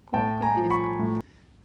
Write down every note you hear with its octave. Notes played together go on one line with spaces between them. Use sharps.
A2 G5 A5
G#5 A#5
F3
B5 C#6
A2